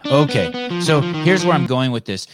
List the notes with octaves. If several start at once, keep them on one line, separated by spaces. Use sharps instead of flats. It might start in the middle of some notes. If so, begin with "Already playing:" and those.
D4
B3
B3
F3
D#3
F3
D#3
D#3
F3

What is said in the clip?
Okay. So here's where I'm going with this.